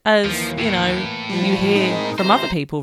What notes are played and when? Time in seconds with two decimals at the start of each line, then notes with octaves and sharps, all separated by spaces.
0.25 D#2 E3 F3 A#3
0.59 A2
1.29 F3 G3
1.76 G#3 C4 D#4 A#4
2.18 G#1 C3 C5 A#5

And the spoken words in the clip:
as you know you hear from other people